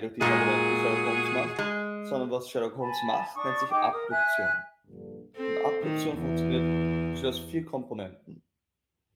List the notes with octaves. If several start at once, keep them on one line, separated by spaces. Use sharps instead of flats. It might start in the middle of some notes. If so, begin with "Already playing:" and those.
A#2 G#3 F#4 G#4
G#3
G#5 A5 B5
D4 C#6 D#6
D#4 G#4 G5 D6
A#4 D#6
E5 G#5 F#6
A#1 G2 D3
C4 A4
A2 D3 D#3 D#4
E2 E3